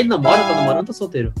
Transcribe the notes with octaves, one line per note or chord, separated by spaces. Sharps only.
G3 E4 F5 G#5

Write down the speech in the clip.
Ele namora, tá namorando, tá solteiro?